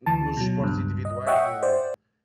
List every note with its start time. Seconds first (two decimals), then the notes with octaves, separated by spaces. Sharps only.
0.06 D2 E3 A5
0.37 B2 F#3
0.60 C#2 G2
1.05 D#5
1.27 C#5 D#5 E5 F#5 G5 C#6
1.63 C5 D5